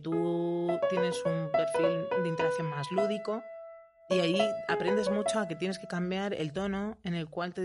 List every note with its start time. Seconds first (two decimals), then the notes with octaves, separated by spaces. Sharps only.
0.12 G#4
0.69 E5
0.82 C#5
0.97 B4
1.12 B4
1.25 C#5
1.54 E5
1.74 B4
1.83 C#5
2.11 B4
2.39 B4
2.98 E5
4.11 C#5
4.34 C#5
4.39 E5
4.69 G#4
4.88 B4
5.06 C#5
5.26 E5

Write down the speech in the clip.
tú tienes un perfil de interacción más lúdico y ahí aprendes mucho a que tienes que cambiar el tono en el cual te